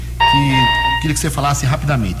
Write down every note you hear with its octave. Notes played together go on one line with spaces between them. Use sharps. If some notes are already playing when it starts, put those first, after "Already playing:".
A#5
A#5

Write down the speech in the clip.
que queria que você falasse rapidamente.